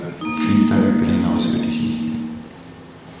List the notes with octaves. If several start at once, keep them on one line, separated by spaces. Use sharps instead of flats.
A#3 D#4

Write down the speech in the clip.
viel darüber hinaus würde ich nicht gehen.